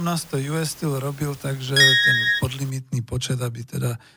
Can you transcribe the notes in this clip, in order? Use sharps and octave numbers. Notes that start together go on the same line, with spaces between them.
G#6 A#6